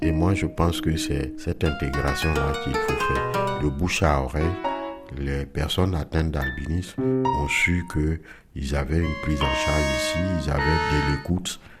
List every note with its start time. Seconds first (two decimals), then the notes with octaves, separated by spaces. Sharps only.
0.02 D#4
1.66 F5
1.93 F#4
2.08 F#4
2.22 G#5
2.35 A#3
2.54 F#5
2.74 A4
2.88 G#4
3.00 C5
3.15 B2
3.34 G3
3.47 F#5
4.41 E4 F#4
4.64 C#4 A#5
6.42 A6
6.98 C3
7.25 A#5
9.02 C#5 C6
9.41 D#4 C#5 A#5 C6
10.59 D#4 A4 A#5 F#6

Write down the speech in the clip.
Et moi, je pense que c'est cette intégration-là qu'il faut faire. De bouche à oreille, les personnes atteintes d'albinisme ont su qu'ils avaient une prise en charge ici, ils avaient de l'écoute.